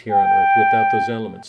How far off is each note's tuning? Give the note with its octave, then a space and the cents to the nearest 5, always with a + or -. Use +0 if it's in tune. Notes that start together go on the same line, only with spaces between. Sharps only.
G5 +5